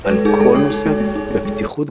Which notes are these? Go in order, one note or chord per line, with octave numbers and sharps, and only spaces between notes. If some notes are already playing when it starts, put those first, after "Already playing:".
B4
G#3 A4
D#4 G#4
G#3 A4
G#3 A4 C#5
D#4
G#3
G#3
D#4
G#3
G#3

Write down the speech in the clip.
על כל נושא בפתיחות